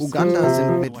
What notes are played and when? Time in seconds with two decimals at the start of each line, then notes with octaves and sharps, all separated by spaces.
0.18 F3
0.43 C3
0.69 F3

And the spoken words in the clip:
Uganda sind mit